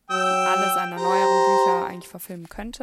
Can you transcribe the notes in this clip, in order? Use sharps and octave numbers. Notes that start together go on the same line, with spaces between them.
F#3 G5 E6
G4 C5 A#5